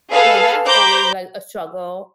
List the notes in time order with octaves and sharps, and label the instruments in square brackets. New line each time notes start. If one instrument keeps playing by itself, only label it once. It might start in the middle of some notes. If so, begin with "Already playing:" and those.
[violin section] G#4 A4 B4 F5
C5 A#5 B5 D6 G6